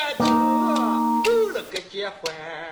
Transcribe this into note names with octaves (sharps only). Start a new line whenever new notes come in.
A#3 D#4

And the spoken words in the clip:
就斗了个结婚。